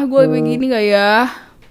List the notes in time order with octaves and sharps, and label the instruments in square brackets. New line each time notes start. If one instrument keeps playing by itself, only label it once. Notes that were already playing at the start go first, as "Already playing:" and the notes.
[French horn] D#3